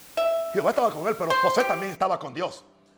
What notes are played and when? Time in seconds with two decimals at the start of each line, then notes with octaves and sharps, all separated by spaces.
0.17 E5
1.30 C5
1.60 G4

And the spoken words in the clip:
Jehová estaba con él, pero José también estaba con Dios.